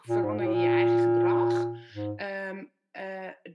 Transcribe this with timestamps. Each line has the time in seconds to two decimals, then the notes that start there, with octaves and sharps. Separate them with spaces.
0.08 A#2
0.23 G#2
0.39 A#2
0.46 A2
0.54 A#2
1.93 G#2